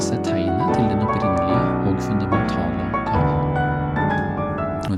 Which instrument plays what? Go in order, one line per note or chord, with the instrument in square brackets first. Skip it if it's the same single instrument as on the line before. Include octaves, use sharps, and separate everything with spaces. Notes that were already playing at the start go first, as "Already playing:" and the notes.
Already playing: [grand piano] F#2 E3 G#3 D4 F#4 F#5
E4 E5
F#4 F#5
B5
C#2 B2 A3 D4 A4 A5
B5
C#5 C#6
D5 D6
D5 D6
B1 B2 F#3 C#4 D5 D6
B1 A2 E3 C#5 C#6
C#5 C#6
A5
E1 D2 D3 B4 B5
F#5 F#6
G#1 F#2 D3 G#3 A5 A6
G#5 G#6
D5 D6
E5 E6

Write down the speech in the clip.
seg tegnet til den opprinnelige og fundamentale gaven. Og